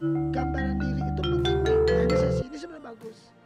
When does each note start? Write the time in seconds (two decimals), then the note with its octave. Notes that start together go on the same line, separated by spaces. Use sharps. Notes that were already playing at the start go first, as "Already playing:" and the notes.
Already playing: D3 E4
0.15 D2
0.37 D2
0.58 G3
0.80 D3
1.01 D2
1.23 C3 F4
1.45 D2 G4
1.66 D2 A4
1.88 F3 B4
2.09 C3 C5